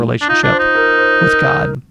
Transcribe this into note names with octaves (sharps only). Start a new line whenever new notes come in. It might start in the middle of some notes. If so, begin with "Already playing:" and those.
D4
D#4 F4
D4
C5
D#4
A#4
C5
A#4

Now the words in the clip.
relationship with God.